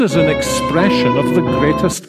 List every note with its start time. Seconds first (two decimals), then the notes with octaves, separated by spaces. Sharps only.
0.10 C#2 B2 G#3 C#5
0.44 C#2 B2 G#3 C5
0.78 B2 F#3 B3 E4 B4
1.12 B2 F#3 B3 E4
1.46 D2 C#3 E3 C5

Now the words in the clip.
is an expression of the greatest